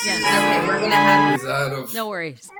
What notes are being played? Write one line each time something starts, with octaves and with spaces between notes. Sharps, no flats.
D3 F3 G#3 G#5 B5
D3 G#3 D4 G#5 B5